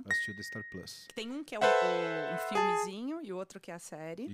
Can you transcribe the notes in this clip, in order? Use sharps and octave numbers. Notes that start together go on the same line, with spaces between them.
A#6
A4 B4 C5 E5 F#5
G#4 A5